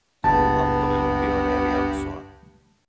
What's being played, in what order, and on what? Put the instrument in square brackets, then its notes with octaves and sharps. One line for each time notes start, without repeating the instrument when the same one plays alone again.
[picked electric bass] F#1 C#2 [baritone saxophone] G2 [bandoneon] B3 [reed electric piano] A5